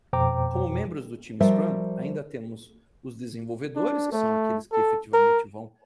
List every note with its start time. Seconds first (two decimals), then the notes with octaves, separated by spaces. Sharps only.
0.13 F2 B2 C5 G5 A#5 D6
1.40 F3 G3 F#4 A#4 C5 E5
3.76 D4
4.13 A3
4.73 A4
5.13 A#4